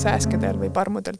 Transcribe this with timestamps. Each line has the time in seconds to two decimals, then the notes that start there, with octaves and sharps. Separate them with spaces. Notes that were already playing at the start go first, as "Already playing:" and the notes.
Already playing: F2 C#3
0.24 A3